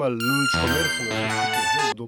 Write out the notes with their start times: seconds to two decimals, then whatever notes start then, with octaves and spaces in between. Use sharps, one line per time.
0.20 F6
0.53 E2
0.67 G6
0.84 C7
1.10 A2
1.30 F#5
1.53 A5
1.79 G#4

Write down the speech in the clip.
malo lulčko mer se mi vse skupaj zdelo, kdo